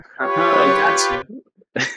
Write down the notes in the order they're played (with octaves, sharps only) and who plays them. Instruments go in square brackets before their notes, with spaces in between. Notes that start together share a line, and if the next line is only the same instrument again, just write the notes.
[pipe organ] F4 G4 B4 [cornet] C#5